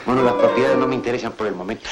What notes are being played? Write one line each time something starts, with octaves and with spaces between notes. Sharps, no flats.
F#4
B4
D4
C#5
A#4 C5
D4